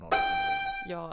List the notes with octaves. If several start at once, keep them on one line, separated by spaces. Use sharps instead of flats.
G5